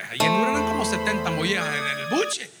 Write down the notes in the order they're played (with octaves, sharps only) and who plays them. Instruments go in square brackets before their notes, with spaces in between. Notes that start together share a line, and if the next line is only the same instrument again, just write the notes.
[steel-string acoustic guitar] A3 [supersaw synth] C5
[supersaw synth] E2 C5 B5
D5 D#6 G#6